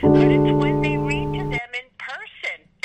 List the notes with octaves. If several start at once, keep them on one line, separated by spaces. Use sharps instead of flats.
D3 G#3 D4 F#4